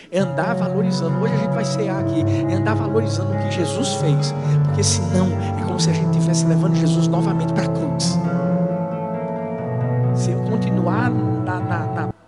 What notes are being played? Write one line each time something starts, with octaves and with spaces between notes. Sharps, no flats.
C#3
F#3
F#3
B3
C#3
C#3
E4
E4
G#2
G#2
G#3
G#2
C#4
C#4
G#3
C#4
G3
D3
A#3
D3
G2
A#3
A#3
G3
A3
E3
C3
A3
E3
C3
C3
A3
C#4
C3
A3
F3
C#4
F3
A3
A3
A#3
A#3
B2
B2
F#3
B2
B2
D#4
A2
A2
A2
A2
F#3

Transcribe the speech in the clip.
é andar valorizando. Hoje a gente vai cear aqui, é andar valorizando o que Jesus fez, porque senão é como se a gente estivesse levando Jesus novamente para a cruz. Se eu continuar na, na, na